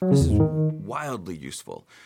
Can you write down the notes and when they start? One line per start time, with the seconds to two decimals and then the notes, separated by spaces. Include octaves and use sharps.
0.02 F#3
0.11 C#3
0.21 E2
0.30 G#2
0.40 D#3